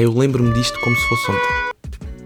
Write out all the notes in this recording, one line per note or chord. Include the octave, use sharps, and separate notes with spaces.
D5
C#6
B4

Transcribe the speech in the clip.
eu lembro-me disto como se fosse ontem.